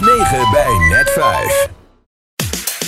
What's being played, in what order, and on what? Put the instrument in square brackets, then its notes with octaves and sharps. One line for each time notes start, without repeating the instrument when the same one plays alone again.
[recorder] E6
G5
B5
D5
C6
B6
G6
C#5
C6
A5
C#5